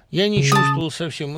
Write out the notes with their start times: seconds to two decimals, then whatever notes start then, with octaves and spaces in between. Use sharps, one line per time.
0.36 C#3
0.52 A5 D#6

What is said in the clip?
я не чувствовал совсем.